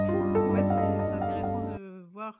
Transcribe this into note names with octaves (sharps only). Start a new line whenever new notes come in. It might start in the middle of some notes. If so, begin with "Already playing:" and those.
Already playing: G2 D#5
F4
G4
G3
A4
G2
D5
F5
G2 D#5
D#5
G2
F5
G2
F5